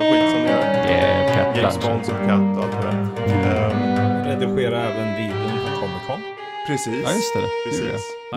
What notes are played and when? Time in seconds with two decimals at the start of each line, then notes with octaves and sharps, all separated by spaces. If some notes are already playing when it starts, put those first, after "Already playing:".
Already playing: D#4
0.20 E3
0.47 G3 C#4
0.61 D#3
0.74 B2
0.87 C#3
1.02 C#3
1.27 B2
1.55 A#2 A#3
1.81 G#2
2.09 G2
2.62 A#2
2.72 G#2
2.82 G2
2.91 G#2
3.16 A#2 A#3
3.30 B2
3.43 B2
3.56 G#2
3.70 G2 B3
3.96 G#2
4.24 G2
4.77 E4
5.30 G#2 G4
5.48 B2
5.66 C#3
6.38 G#4
6.91 A#4